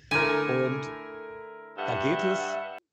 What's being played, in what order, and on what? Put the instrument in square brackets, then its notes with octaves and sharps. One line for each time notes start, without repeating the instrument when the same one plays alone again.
[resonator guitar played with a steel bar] D3 A3 [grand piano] E4 A#4 [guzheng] G#5
[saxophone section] G2 E5 F#5